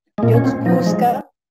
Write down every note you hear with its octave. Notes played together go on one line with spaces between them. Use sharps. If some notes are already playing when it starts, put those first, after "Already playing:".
G#3
A#2 A#3
C#4
C4
F3 D#4
G#3